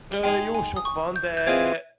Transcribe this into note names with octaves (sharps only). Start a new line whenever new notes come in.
G#3 D#4 G#4 G5
G#5
D#6
C#6
G6
G6
C4 F4 G#4 D#5 G#6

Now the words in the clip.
Jó sok van, de